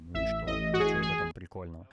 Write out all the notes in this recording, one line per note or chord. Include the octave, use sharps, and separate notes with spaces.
A1 E5
A1 D#5
F#4
A1 G#4
G#4